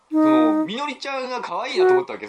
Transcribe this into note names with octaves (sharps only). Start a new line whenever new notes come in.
D#4
F#4